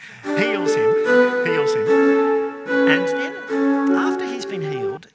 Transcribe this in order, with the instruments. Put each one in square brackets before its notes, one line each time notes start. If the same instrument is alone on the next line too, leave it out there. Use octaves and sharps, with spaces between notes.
[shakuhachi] D4 [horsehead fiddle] G4
[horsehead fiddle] A4
[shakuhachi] B3 [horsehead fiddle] B4
[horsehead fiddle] A4
[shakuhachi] C#4 [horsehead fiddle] A4
[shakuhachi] C#4 [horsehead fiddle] B4
[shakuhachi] C#4 [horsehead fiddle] A4
[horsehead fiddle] F#4
G4